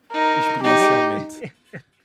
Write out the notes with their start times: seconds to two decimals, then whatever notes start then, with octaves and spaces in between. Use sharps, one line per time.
0.13 D#4 A#4
0.64 D#4 G4